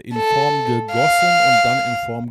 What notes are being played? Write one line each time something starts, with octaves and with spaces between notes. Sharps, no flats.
A4
F5